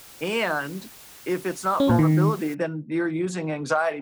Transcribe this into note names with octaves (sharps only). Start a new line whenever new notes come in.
C#4
A#2
D#3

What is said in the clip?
And if it's not vulnerability, then you're using anxiety.